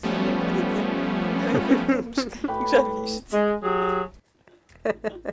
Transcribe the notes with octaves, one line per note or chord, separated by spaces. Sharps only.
F3 G3 A3 B3 C#4
A2 B4 G5 D6
G#3
F#3 G4 G#4